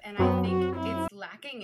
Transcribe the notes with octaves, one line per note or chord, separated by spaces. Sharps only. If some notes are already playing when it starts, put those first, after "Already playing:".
F#2 F#3 B3 C4
F#4
E4